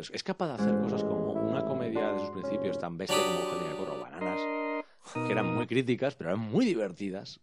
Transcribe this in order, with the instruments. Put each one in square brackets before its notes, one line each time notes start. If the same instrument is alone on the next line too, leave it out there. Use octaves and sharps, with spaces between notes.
[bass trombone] A1 [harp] G#2 F#6 [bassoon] C5
[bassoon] G#3
E4
[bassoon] D4 [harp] F#4 C6
[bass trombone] F1 [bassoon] C#4
[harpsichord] F#3 D4 G4 B5 D6 D#6
[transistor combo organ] D4 A#4 D#5 C6
B2 D#4 A#4 D#6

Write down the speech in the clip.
Es, es capaz de hacer cosas como una comedia de sus principios tan bestia como Coge el dinero y corre o Bananas. Que eran muy críticas, pero eran muy divertidas.